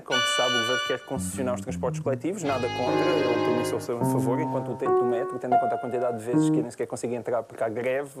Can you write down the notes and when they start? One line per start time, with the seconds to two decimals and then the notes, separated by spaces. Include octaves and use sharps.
0.11 D5 F#6
1.16 F#2
1.33 G2
1.69 F2
1.87 D#3
2.05 B2
2.45 G#1 G#4
2.87 D#3 D4 D#4 F#4 C5
4.01 C3
4.86 F#4
5.52 F5
6.33 D#3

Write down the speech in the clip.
Como se sabe, o governo quer concessionar os transportes coletivos, nada contra. Eu, por mim, sou a favor, enquanto utente do metro, tendo em conta a quantidade de vezes que eu nem sequer consigo entrar porque há greve.